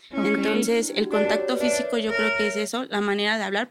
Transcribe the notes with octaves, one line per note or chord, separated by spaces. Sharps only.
C#4 E4
D4
E4
D4
G4
F#4
D4 G4
F#4 A#4
A#4 C#5
B4 D5
D4 C#5 E5
A#4 C#5 E5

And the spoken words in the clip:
Entonces, el contacto físico yo creo que es eso, la manera de hablar.